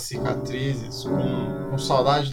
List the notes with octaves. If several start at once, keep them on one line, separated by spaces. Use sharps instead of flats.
C#2 B2 A3 D4 G4
F#1 F#2 D3 G3
D3 A3 C#4